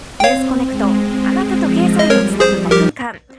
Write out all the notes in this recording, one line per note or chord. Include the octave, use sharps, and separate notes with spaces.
G5
C4 C#5 F5
G#3
G#3
F3
D#5
G3 A#4 C#5
G#4 C5
F3
G4 A#4